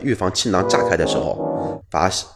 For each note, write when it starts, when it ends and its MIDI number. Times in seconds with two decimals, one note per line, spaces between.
0.58 0.88 46
0.58 0.88 55
0.58 0.88 71
0.99 1.22 51
0.99 1.22 56
0.99 1.22 60
0.99 1.22 61
0.99 1.22 66
1.36 1.72 51
1.36 1.72 52
1.36 1.72 54
1.36 1.72 58
1.36 1.72 61
1.36 1.72 62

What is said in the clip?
预防气囊炸开的时候，把